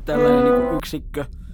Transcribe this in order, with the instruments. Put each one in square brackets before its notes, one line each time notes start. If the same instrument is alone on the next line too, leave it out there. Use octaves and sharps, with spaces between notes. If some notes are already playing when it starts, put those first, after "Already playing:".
[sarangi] B3 [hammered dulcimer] E4
[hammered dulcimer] C4